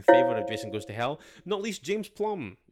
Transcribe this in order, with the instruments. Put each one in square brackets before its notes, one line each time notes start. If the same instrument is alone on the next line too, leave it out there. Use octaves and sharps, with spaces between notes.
[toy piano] E4 C5 C#5 F5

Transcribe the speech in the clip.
favour of Jason Goes to Hell. Not least James Plum.